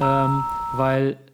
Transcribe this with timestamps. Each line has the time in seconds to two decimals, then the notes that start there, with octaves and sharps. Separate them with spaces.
0.02 A#5 E6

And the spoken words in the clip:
ähm, weil